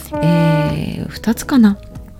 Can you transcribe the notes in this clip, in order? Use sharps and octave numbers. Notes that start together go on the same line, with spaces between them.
D4